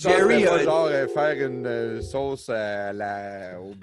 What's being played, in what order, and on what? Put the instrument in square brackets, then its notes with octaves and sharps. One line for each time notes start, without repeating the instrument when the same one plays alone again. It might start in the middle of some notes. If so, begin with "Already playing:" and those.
[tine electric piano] F4 G4 G#4 A#4 C5 F#5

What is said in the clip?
Genre, Jerry a- genre euh, faire une sauce à la, au.